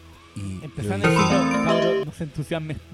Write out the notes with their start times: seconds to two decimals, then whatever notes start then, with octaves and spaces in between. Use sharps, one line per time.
1.04 E3 E4 A#4 C5 C#7 F7
1.16 B5 C6 D#6 E6
1.30 A3 C4 A6
1.51 A3 D7
1.69 G4 D#5 E5
1.82 G4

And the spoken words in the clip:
Y Empezaron dije- diciendo, cabro, no se entusiasmen